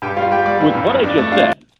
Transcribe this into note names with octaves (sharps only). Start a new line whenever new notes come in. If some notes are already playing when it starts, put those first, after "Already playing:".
G2 G4 G5
G3 F4 F5
G3 G4 G5
G3 D5 D6
E3
G2
F2
D4
A3
D4 F4 F5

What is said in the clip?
with what I just said,